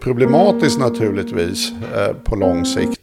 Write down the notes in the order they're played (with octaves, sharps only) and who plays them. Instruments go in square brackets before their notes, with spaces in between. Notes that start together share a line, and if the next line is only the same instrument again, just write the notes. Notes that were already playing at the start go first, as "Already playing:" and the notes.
[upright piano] A#3
A#3
C4
A#3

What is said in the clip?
problematiskt naturligtvis eh, på lång sikt.